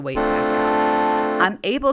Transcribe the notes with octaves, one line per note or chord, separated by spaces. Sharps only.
A3 C4 D4 F4 A4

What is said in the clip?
weight back out. I'm able